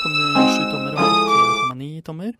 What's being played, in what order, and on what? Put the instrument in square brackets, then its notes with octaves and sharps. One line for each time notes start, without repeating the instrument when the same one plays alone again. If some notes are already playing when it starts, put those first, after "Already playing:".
Already playing: [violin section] E6
[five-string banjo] G#3 C4 D#4 F#4
[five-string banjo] F3 G#3 B3 E4 A4 [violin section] D#6
[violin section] D6